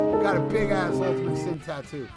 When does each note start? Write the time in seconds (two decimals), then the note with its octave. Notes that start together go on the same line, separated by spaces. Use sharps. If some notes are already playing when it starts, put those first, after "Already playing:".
Already playing: C#3 G#3 D#4
0.13 A4
0.32 C#3
0.52 G#3
0.71 D#4
0.89 C3
1.08 C3
1.28 D#3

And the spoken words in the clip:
got a big ass Ultimate Sin tattoo.